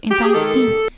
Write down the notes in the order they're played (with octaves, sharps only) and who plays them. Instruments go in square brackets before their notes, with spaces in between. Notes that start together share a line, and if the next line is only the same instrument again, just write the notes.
[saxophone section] G4
G#4
D#3 G#3 A4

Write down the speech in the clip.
Então, sim,